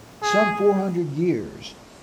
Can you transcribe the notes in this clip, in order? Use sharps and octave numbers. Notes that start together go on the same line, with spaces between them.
G#4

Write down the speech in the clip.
some 400 years